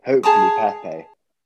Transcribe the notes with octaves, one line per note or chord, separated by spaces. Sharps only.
G#4 A5 A#5 D#6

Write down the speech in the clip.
Hopefully Pepe.